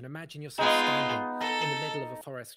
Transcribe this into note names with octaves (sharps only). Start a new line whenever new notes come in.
G#3 B3 D#4 F4
A4 A#5